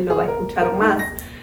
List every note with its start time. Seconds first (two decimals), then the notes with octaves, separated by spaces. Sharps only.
0.10 G#4
0.28 A#4
0.62 A#4
0.81 G#2
0.99 A#6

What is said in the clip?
lo va a escuchar más.